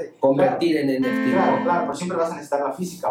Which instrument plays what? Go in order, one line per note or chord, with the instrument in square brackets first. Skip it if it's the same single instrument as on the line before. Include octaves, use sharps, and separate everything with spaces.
[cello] A3 C4